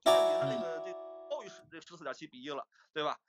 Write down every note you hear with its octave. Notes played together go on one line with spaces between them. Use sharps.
E4 F#4 D5 G#5 A#5 D6